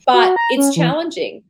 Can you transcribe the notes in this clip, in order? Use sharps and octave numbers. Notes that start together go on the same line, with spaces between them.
F#4
A#5
C#4
E3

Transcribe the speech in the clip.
But it's challenging.